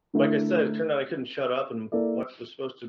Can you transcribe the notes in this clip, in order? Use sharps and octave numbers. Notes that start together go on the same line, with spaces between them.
D3 A3 E4 A#4
A#3 E4 A4 D5